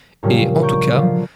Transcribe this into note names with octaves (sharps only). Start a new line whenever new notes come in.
G2 A#2 C#3 F3 G3
A#5 C#6 G6 D7
D3 F3 F#3 D4 F4